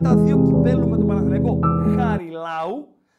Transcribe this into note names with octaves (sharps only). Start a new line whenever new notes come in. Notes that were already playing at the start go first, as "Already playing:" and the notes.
Already playing: E2 C3 E3
G#3
C3
E2
E3
G#3
C3
E2
E3 D6 E6
G#3